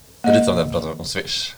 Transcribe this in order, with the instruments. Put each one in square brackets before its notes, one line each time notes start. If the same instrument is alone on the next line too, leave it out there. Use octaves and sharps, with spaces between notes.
[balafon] A#3 D#5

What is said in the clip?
lite som när vi pratade om Swish.